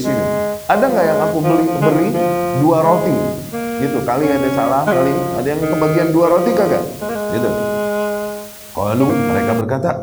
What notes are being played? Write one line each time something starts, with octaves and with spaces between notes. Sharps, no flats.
G#3
G#3
F3
G#3
F3
F3
G#3
F3
F3
G#3
A#3
C#4
G#3
F3
D#3
D#3
F3
G#3
A#3
G#3
C#4
A#3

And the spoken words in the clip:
sini. Ada nggak yang aku beli beri dua roti? Gitu. Kali ada salah, kali ada yang kebagian dua roti kagak? Gitu. Qalu mereka berkata,